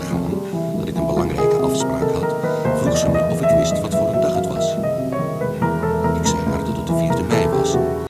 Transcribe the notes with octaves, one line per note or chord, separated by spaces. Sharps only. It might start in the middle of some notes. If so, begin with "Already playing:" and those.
Already playing: F2 D#3 C#4
F2
G3
E3
G#1
E3
C2 F4
D#3 G#4
C3 G#4
C3 A#4
D#3 A4
D#3 A#4
D#3 B4
D#2 C5
E2 D5
D#5
D5
E2
D#5
E2
E5
E2
G1 D#5
G1 E5
F#3 E5
F#2 F5
D#3 E5
C2
D#5
C3
C#5
D#3
E1 B4
E2 A#4
E1 A4
E2 A#4
C#2 A#4
C#2
C#2
E3
E2 A#4
E2 A4
C#3 G4
E2 F#4